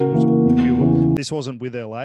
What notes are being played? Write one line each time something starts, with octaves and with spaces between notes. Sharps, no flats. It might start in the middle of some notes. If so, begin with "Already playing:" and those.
Already playing: C#3 F#4 A#4
E3 A#3
E2
C#3 E3